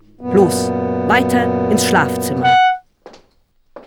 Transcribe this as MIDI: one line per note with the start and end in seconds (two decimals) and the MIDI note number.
0.21 2.52 42
0.21 2.52 46
0.21 2.52 59
2.44 2.71 78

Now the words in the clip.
Los, weiter ins Schlafzimmer.